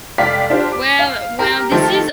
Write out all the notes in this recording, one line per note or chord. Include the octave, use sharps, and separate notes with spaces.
F1 D5 F5 G5 B6
D4 F4 G4 C5
D6
F5
G4 A#4
D#3 F3 A3 C4 G4 A4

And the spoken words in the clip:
Well, well, this is